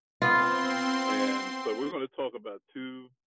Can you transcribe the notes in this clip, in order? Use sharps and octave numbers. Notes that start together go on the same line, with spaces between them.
B3 C4 F4 C6